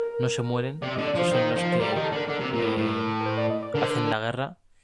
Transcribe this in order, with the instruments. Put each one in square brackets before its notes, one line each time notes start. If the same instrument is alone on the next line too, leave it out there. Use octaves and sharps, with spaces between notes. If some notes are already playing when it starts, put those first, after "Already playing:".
Already playing: [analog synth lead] A#4
[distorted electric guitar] C3 [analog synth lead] D5
[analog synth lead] D#5
[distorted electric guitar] D3
[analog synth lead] D5
[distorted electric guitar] F3 [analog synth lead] C5
[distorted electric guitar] D#3
F3
[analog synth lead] C5
[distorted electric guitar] G3 [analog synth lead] A#4
[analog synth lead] G4
[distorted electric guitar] D#3
[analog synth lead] A4
[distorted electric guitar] D3 [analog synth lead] A#4
[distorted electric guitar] D3
C3
A#2
A2
A2
[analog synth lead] A#4
C5
D5
D#5
D5
[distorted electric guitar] D3 [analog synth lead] A#4
[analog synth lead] C5
A#4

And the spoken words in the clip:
no se mueren, esos son los que eh, hacen la guerra